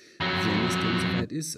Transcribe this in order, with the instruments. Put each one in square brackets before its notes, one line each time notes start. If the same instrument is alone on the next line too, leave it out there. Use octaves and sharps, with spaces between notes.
[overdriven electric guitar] F2 F#3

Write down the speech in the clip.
wenn es denn soweit ist.